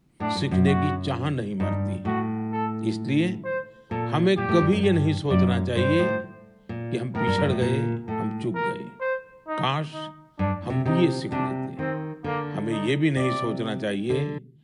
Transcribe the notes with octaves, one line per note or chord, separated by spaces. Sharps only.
A2 D4
G2
F#2
F#4
G2 D#4
A2 F#4
A4
C5
A#2 A4
A#2 G4
A2
G2
F#2
G2
F#2 D5
G2 C5
A2
A#2
A2 A#4
G2
G2
A#2
A2
A#2
A2 A4
A#4
C5
D#4
D#4
G2 D4
C3
C3 D#4
C3 D4
D#3 C4
D3 A#3
D#4
C3 D5
D3